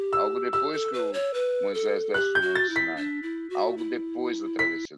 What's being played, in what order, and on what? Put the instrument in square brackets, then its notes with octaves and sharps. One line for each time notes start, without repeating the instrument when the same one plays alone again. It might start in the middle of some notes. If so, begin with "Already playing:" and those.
Already playing: [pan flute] G4
[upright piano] E6
[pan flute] G4 [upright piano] E6
[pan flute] A4
B4
C#5
B4
A4
[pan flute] G4 [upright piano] F#6
[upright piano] G6
[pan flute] F#4
[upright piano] A6
[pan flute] E4
[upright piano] B6
[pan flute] D4
E4
F#4
E4
[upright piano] B6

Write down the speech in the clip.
algo depois que o Moisés desce do Monte Sinai, algo depois da travessia